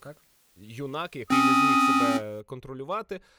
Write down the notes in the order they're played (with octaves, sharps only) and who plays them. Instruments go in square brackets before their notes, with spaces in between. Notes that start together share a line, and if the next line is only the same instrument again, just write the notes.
[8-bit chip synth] C4 C#4 [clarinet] D#6